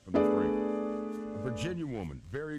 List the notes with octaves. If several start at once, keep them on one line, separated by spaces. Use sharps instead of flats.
A3 B3 D4 G#4 D5